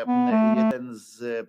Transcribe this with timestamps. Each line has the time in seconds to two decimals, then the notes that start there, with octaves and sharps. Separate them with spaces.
0.07 B3
0.31 A3
0.55 A3